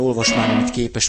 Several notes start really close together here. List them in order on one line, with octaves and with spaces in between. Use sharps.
C#5 A#3 E5 D#5 B3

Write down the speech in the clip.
olvasmány, amit képes